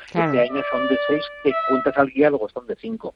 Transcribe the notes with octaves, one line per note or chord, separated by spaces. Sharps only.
E5
D5
E5